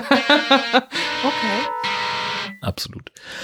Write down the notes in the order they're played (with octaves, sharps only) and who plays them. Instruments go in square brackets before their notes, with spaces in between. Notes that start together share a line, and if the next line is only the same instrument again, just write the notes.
[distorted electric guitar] A#3
[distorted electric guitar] D4 D#4 [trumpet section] A4 B4 A#5
[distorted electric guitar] G3 G#3